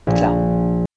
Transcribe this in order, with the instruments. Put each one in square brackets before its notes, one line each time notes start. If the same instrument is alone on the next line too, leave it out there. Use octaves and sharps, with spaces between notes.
[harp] A#1